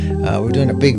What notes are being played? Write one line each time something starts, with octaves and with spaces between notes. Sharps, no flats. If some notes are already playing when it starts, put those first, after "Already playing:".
Already playing: E2 D#3 G3
G4
F#2 F#3 A3 C4 F#4
G4